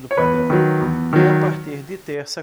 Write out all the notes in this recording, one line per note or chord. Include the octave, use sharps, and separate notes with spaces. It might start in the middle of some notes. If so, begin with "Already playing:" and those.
C#5
E2 B4
D#3 F#3
E2
D#3 F#3